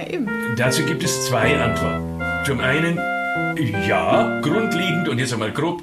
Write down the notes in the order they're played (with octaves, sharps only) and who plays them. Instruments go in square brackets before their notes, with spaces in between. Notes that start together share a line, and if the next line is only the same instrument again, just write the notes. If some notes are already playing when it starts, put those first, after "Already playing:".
Already playing: [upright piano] E3
[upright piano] A3 [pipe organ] A#4
[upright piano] C3 [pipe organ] A#4
[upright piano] C3 [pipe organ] C5
[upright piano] E2 [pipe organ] E5
[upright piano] E2
[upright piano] C4 [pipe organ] F5
[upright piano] G3 [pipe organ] F5
[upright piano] C4 [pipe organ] F5
[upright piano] E3
[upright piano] G3 [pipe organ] G5
[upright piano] A#2 [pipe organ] F5
[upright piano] G3 [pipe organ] F5
[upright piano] A#2